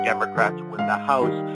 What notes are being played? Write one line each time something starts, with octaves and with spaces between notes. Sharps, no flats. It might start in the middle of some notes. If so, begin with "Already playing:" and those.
Already playing: G2 F#5
D3 F3
G#2 F5
D#3 G3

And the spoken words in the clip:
Democrats win the House,